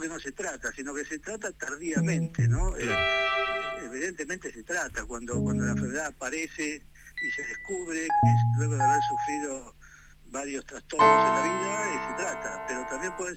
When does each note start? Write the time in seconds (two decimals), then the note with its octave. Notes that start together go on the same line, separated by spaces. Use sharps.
1.96 E3
2.39 A#2
2.57 D1
2.87 G4 E5
5.32 F2 C#3 G#3
7.17 B6
8.10 G#5
8.23 A#2
8.80 G#5
10.99 C2 A4 C6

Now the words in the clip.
que no se trata, sino que se trata tardíamente, ¿no? Eh, Claro. eh, evidentemente se trata cuando, cuando la enfermedad aparece y se descubre que es luego de haber sufrido varios trastornos en la vida, eh, se trata. Pero también puede